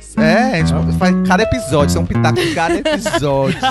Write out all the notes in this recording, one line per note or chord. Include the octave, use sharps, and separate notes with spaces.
A3
E2
F#3
E5
F2
A#2